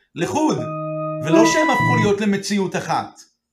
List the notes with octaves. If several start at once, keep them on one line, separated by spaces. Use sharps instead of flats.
F#4
D#3 D#5
E4
B5
A#2 D3 E3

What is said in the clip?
לחוד, ולא שהם הפכו להיות למציאות אחת.